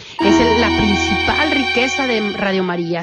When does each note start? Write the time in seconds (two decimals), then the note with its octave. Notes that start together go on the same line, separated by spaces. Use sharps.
0.19 E2 E4 F#4 G5 A#5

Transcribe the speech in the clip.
Es la principal riqueza de Radio María.